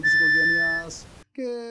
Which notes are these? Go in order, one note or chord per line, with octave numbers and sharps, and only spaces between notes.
A6